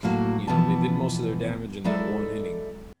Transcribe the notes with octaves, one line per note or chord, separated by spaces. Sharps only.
A2 F#3 A#3 F#4
B2 E3 F3 B3 A5
F#3 G#3 E4 A4 D5 E5